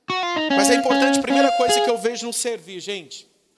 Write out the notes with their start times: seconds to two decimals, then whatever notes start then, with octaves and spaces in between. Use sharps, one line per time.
0.10 F#4
0.23 F4
0.36 D#4
0.50 C#4 F5
0.90 C#4
1.30 C#4 F5
1.69 G#4